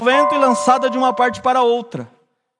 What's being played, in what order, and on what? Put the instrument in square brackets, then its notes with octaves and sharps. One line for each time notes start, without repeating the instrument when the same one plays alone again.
[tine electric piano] D5 F#5 B5 C6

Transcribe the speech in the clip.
vento e lançada de uma parte para outra.